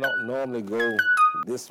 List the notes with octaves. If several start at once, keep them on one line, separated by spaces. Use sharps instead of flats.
F#6
G#6
F#6
D#6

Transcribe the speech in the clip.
don't normally go this